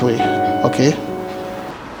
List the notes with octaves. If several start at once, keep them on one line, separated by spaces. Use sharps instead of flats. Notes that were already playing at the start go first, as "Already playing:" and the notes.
Already playing: G#2 F#3 F#5
G#2 F#3 F#5
F#3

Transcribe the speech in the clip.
way. Okay?